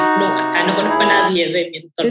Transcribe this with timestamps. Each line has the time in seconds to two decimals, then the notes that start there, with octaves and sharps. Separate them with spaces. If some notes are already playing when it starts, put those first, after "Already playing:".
Already playing: D#4 F#4
0.23 C3
0.56 E3 G#3
0.82 F#4
0.88 D#2 E4 G#4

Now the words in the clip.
no. O sea, no conozco a nadie de mi entorno.